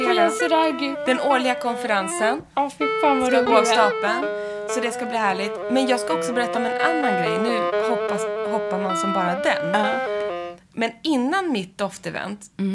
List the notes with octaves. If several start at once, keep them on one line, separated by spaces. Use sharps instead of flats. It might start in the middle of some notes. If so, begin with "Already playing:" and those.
A4
B4
A4
E4
D4
E4
D4
E4
D4
B3
D4
E4
F4
G#4
A4
B4
G#4
A4
B4
A4
F4
G#3
A3
A3
B3
A3
F3
G#3
E3
F3
B3
B3
B3
A3
F3
G#3
A3
G#3
A3
G#3
A3
G#3
A3
G#3
E4
C4
D4
C4
G#3
F3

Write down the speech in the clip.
Yasuragi. Den årliga konferensen Ja, fy fan vad ska gå av stapeln. Så det ska bli härligt. Men jag ska också berätta om en annan grej. Nu hoppas, hoppar man som bara den. Ja. Men innan mitt doftevent Mm.